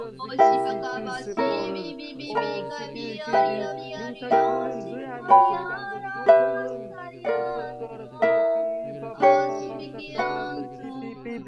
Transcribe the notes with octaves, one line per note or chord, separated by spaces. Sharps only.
E4 G4 A#4 E5
E4 A#4 C#5
A#4 D5 A#5
G4 B4 E5 G5
E4 G4 A#4 E5
F#4 C#5 G5 B5
G4 B4 E5
A#4 D5 F#5
E4 A#4 E5
D4 G4 C#5
F#4 B4 F#5